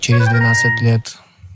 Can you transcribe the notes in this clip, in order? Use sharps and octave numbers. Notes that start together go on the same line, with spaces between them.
C#5
B4
G5
A#4
A#5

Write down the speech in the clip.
Через 12 лет